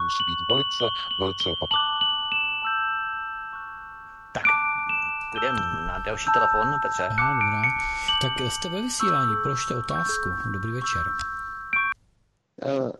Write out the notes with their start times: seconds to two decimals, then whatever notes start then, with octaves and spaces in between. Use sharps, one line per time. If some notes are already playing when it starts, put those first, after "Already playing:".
Already playing: C#6 F#6
0.20 F#7
0.50 F#7
0.80 C#6 F#6 G7
1.11 F#7
1.40 G7
1.71 A5 D6 F#6 F#7
2.01 F#7
2.32 E7
2.62 A5 E6 G6
3.53 C#6 F#6
4.44 A5 D6 F#6 D7
4.89 E7
5.35 A5 E6 G6 G7
6.27 A5 E6 G6
7.18 A5 D6 F#6 C#7
7.41 D7
7.64 C#7
8.08 A5 D6 G6 F#7
9.00 C#6 E6 G6
9.91 C#6 E6 G6
10.82 C#6 E6 G6
11.73 C#6 G6 D7